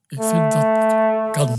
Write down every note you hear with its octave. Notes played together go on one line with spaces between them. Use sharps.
A3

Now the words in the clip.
Ik vind dat kan